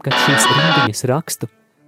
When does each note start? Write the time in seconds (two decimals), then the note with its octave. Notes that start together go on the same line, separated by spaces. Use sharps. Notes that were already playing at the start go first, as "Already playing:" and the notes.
0.11 C#2 B2
0.29 A2
0.43 F#4 B5
0.58 D#3 C#5
0.71 E3 C#4